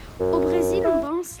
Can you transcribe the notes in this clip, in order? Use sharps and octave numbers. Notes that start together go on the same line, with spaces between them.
F#2
E4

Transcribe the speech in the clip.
Au Brésil, on danse